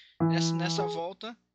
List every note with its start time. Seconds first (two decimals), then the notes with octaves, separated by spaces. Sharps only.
0.20 E3
0.78 G#4